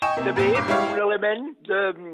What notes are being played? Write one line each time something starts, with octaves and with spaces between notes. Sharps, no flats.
D#5 G5 G#5 C#6 E7
C3 A#3
F2 A#2 C4
G1 G2 D6 C7
G3 G#3 E4 G4 C#5 F5